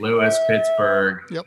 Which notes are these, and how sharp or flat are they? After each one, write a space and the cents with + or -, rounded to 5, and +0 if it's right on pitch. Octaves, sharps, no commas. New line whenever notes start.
E5 -25